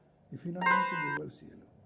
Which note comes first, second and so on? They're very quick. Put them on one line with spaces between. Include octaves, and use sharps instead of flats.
A#5 C5 B4